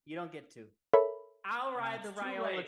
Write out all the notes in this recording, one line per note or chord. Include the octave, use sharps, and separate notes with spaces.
A4 A#4 C#5 E5 B5